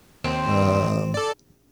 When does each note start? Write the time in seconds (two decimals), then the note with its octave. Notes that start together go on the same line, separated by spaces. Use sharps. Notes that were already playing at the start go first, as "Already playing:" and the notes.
0.24 D#2 C4
1.14 A4 D5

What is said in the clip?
um,